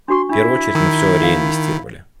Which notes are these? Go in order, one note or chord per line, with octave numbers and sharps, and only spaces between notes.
D4 F#4 C6 C#6
D4 E4
D#3 A#5 E6
F5